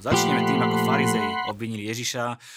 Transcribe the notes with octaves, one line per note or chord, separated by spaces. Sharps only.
A#2 F3 A3 G4 F#5 B5 C6